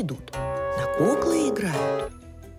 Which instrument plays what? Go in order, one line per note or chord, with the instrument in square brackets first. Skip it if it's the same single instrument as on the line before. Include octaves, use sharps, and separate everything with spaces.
[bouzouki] C3 [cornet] C#5
[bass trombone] C2 [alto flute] G#4
[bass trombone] C#3 [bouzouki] A3 G4 G#4 [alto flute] C#5 [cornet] D#5